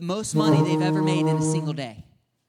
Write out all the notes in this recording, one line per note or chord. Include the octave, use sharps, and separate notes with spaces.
D#3
D#3
C#3
D#3
D#3